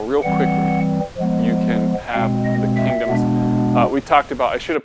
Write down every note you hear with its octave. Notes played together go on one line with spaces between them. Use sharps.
E3 G3 C4 F#5
F3 G#3 B3
B2 G#3 C4 F5
D#5
E5
B2 G#3 B3 D4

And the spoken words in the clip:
real quickly, you can have the kingdoms. Uh, we talked about, I should have